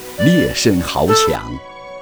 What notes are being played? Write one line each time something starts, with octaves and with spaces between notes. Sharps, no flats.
D5
A4